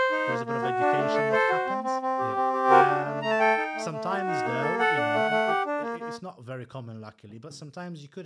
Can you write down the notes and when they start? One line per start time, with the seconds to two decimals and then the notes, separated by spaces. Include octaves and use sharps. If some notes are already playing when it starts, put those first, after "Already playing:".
Already playing: C5
0.11 D#4
0.28 A#3
0.46 A#3
0.62 F#4
0.81 D4
0.97 A3
1.14 A4
1.32 A4 C5
1.49 F#4
1.66 C4
1.84 C4
2.02 C4
2.19 G4
2.36 C4
2.53 G4
2.70 F#4 A#4
2.88 D4
3.06 A3
3.22 A3 A#5
3.30 A5
3.40 A4 G5
3.58 D#4
3.75 A3
3.91 A3
4.09 F#4
4.27 D#4
4.44 A#3
4.62 A4
4.79 A4 F#5
4.96 D4
5.14 A3
5.31 A3
5.47 G4
5.66 D4
5.82 A#3
6.00 A#3